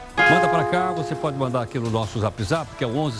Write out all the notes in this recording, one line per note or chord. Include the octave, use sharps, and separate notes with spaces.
F4 G#4